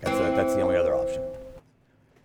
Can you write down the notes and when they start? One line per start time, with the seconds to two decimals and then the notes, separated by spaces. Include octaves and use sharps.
0.06 E3 C4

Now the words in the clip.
That's a, that's the only other option.